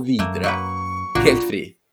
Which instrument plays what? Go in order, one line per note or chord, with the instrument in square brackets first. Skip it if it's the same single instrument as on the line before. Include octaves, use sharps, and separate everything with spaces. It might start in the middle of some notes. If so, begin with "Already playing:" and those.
[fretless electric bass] F#2 [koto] A3 A#3
[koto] F#3 A#3 B4 [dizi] C#6
[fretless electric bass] A#1 A2 C3 [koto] A#3 D4 F#4 [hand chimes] F4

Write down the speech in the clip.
videre helt fri?